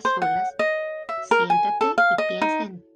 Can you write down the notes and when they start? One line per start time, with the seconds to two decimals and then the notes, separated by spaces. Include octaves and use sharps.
0.05 C5
0.22 F#5
0.59 D#5
1.09 E5
1.31 A#4
1.50 G#5
1.81 A4
1.98 F5
2.18 D#5
2.42 D#4